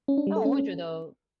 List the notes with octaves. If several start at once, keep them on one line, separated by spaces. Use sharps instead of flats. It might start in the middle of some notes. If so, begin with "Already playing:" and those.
C#4
D4
G3
A4
C#4